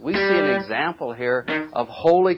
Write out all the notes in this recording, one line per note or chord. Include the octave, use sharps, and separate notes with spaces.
G3
D#3